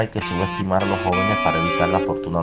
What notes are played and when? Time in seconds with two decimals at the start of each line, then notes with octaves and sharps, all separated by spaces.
0.22 F3
0.81 E4 F4 C#5
1.13 B3 C#4 E5 D6
1.66 D4 G4 C5